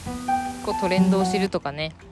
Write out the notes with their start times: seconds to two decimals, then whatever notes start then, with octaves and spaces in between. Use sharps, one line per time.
0.06 B3
0.28 G5
0.71 A5
0.97 F#3
1.20 F#5